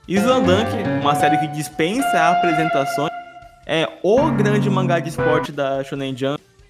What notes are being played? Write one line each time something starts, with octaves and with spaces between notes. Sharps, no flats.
F3
C4
G2
G4
A#3
C#3
D3
F#5
F5
C#3 A#3
C3 B4